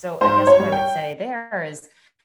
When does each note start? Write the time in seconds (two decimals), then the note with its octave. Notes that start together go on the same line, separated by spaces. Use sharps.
0.21 G#2 C5
0.47 C#5
0.59 G3
0.72 G5